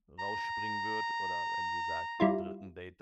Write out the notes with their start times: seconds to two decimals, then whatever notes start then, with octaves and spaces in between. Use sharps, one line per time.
0.19 A#5
2.20 G3 E4 F4